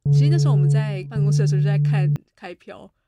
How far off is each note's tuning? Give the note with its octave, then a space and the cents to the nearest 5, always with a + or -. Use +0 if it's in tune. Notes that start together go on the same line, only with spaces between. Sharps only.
D3 -45
D3 -10